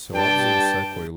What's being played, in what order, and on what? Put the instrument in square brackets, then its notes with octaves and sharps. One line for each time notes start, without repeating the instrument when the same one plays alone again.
[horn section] G2 G4 G5 A5